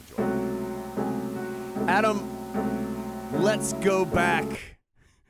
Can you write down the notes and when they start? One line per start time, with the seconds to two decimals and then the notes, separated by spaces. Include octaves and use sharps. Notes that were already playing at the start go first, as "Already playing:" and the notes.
0.18 C#2 C3 F#3 A3 F#4
0.97 C#2 C3 F#3 A3 G#4
1.36 F#4
1.75 C#2 C3 F#3 A3
2.54 C#2 C3 F#3 A3
3.33 C#2 C#3 F#3 A3 F#4
3.72 E4
4.12 C#2 C#3 F#3 A3 F#4
4.31 G#4
4.38 A4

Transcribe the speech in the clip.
enjoy it. Adam, let's go back